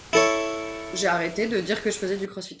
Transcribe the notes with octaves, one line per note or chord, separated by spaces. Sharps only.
E4 A4 C#5